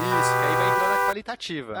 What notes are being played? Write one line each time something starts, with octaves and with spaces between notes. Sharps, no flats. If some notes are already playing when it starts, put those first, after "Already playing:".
Already playing: B2
G4 B4